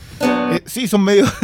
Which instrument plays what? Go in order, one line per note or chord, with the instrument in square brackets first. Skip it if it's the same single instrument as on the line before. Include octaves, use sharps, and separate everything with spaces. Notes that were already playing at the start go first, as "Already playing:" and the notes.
[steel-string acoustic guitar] A#2 F#3 B3 D4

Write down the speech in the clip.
Eh, sí, son medio.